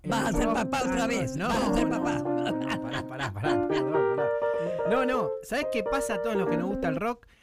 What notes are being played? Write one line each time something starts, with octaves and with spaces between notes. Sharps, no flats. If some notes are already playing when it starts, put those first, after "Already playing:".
C4
A#3 D4
C4
C4
C4
A#3 D4
C4 D#4
C4 D#4
D4 F4
D4 F4
C4 D#4
D4 F4
D#4 G4
G4 A#4
A#4 D5
A#4 D5
A#4 D5
C5 D#5
A#4 D5
D#5
A#4 D5
A4 C5
C5 D#5
A#4 D5
A#4 D5
G4 A#4
A#3 D4
C4
C4
C4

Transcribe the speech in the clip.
el Vas a ser papá otra roll. vez, No, vas a ser no, papá. no, no, no, pará, pará, pará, perdón, pará. No, no. ¿Sabes qué pasa a todos los que nos gusta el rock?